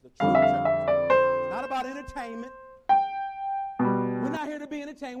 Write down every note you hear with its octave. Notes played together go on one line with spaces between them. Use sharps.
F2 D3 G3 F5
E5
F5
E5
D5
C5
G5
B2
G3